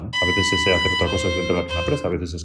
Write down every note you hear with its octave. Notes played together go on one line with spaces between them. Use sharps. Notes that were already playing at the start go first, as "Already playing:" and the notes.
B5
C5
C5